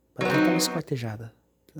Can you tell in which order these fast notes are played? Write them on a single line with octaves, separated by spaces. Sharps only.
F#3 B3 C4 D#4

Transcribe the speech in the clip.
Ela estava esquartejada.